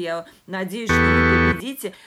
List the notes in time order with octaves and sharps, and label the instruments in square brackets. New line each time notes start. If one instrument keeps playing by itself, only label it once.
[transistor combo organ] E2 B3 G4 A4 C#6